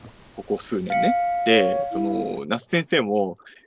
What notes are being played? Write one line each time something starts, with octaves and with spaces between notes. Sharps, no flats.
F5 C#7
C#5
E4